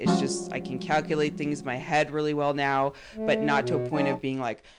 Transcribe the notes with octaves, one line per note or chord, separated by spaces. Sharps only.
F3 G3 G#3 C#4 F4 F#4
A3
B2
F#3 C#4 D#4 A5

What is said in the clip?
It's just I can calculate things in my head really well now, but not to a point of being like,